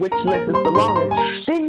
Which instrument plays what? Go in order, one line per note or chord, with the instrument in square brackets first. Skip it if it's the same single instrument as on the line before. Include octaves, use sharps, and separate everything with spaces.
[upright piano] A#4 A#5
A#1
G#5
A#4 A#5
G3
C5 C6
A#5
G#2 C5 C6
A#5
C5 C6
G3
G#5
A#4 A#5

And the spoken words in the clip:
which list is the longest, then